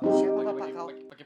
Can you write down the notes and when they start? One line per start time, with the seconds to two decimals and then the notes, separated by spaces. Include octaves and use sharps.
0.02 C4 D#4 G4